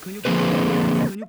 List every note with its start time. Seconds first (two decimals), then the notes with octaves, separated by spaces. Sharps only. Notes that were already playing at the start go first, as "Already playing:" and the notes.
0.25 D3 F3 A#3 C4 G#4 B4